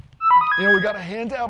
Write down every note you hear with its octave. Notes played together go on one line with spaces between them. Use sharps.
E6
B5
D#6
G#6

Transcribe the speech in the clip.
You know, we got a handout